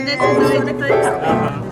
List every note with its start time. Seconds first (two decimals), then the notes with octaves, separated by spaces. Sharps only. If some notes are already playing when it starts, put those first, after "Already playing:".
0.20 G#4 C#5 D5 C6
0.36 B2 D4 G#4 A4
0.89 G#4 A4 C#5 D5 E5 G5
1.04 F#5
1.28 B1 A3 E5 G5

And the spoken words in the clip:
decisão que editorial.